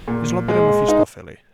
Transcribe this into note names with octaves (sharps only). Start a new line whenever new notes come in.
A#2
G#3
D#4